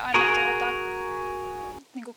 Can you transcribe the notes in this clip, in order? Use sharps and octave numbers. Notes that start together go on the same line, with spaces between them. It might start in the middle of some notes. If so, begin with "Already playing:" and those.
F#4 G#4 A#4